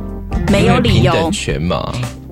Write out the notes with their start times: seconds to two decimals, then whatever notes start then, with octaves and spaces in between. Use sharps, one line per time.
0.40 D2
0.53 A#2
0.67 C#3 G3 G#3
0.86 F2 C3